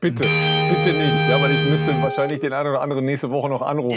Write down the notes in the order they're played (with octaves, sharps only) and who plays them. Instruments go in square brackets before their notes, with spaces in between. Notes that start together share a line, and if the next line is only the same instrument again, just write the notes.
[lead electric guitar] D#2 [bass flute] G#4 [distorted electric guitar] G5